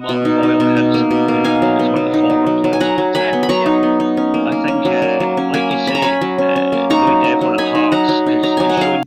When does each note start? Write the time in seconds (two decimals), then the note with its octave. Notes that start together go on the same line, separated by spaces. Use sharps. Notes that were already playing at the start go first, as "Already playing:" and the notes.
Already playing: D#5 F#5
0.09 B2
0.25 D#4
0.43 D#4
0.60 B2
0.77 D#4
0.94 A#3
1.11 B2
1.28 A#3
1.44 D#4 F5 G#5
1.62 F#3
1.79 B3
1.96 F#3
2.14 D#4
2.30 F#3
2.47 F#3
2.64 F#3
2.73 G#5
2.80 F#3 F#5 A#5
2.98 F#3
3.15 F#3 G#5 B5
3.33 B3
3.43 B5
3.49 F#3 A#5 C#6
3.66 D#4
3.83 B3
4.00 D#4
4.17 C#4
4.34 A#3
4.52 A#3
4.68 C#4
4.85 F#3
5.02 A#3
5.20 F#3
5.37 C#4
5.54 A#3 G#5 B5
5.71 A#3
5.87 C#4 B5
5.95 A#5
6.02 C#4 G#5 B5
6.21 F#3
6.38 C#4
6.56 C#4
6.72 A#3
6.90 D#4 A#5 C#6
7.07 F#3
7.24 F#3
7.41 F#3
7.58 D#4 G#5 B5
7.75 D#4
7.92 F#3 F#5 A#5
8.09 F#3
8.26 D#4
8.43 F#3 A#5
8.57 F#3 G#5
8.69 F#5
8.77 F#3 F5